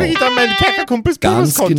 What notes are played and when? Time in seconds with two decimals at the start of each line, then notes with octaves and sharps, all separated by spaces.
0.16 G4
0.27 B4
0.38 G4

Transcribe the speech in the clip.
kriege ich dann meinen Kerkerkumpels Bonus-Content.